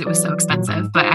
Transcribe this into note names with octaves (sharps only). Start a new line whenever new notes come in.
E3 F#3 D5
A#2 F#3
G#2 E6
D#4 F4 C5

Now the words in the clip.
it was so expensive, but I